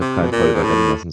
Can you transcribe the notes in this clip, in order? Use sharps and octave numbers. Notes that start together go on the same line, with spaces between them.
C3
B2
A#2
G#2
A2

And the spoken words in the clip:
auf keinen Fall überrennen lassen